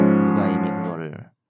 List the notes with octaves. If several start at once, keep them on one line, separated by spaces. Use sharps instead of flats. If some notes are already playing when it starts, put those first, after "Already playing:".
Already playing: G#2 F3 G#3 C#4